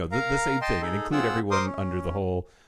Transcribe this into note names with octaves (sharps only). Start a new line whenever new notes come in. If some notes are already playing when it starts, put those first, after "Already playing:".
A#4 F5 A#5
D#5 G5 A5 C6
D#4 G#4 A4
C4 F4 G#4 F#5 E6
A#4 C5 C6 D6 D#6
C#4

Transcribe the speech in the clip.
know the, the same thing and include everyone under the whole